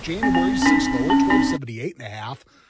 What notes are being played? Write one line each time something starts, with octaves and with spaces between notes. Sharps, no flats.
C4
C4
C#4
C4 D#4
C#4
C4 D#4